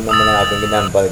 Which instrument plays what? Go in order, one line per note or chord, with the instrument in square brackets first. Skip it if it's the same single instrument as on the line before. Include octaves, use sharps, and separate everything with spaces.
[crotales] D#6 E6 A6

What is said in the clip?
naman ang atong ginambal